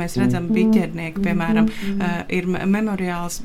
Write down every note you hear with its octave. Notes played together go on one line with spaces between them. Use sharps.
B2
A3
G3
A3
G3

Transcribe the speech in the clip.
mēs redzam, biķernieki, piemēram, ir memoriāls,